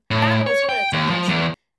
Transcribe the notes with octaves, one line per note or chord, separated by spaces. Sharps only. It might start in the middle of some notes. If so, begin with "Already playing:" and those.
A2
C#5
G5
D#2
F3
E2